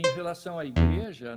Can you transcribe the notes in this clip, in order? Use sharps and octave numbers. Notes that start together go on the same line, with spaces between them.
C5
E2